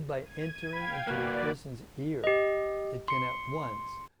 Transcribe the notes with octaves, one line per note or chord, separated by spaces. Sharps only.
G#6 D#7
F5 G5 B5 G#6
A#3 F#4 B4 D5
G4 D#5
C6 C#7